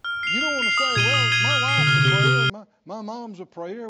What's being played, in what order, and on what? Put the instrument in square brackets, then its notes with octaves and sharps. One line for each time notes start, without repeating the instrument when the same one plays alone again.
[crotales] F6
C7 F7
F6
C7 F7
D#6
[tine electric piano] A#2 [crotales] G#6 D#7 G7
[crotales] D#6
G#6 D#7 G7
F6
C7 G7
[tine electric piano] D3
[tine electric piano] C3 [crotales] F6
[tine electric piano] C3 [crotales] C7 G7
[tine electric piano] C3 [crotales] F6